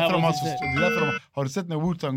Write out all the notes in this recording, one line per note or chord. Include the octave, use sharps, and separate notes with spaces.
F#5
E2 C7 D7
A3 A#4 E6 F#6 E7
G3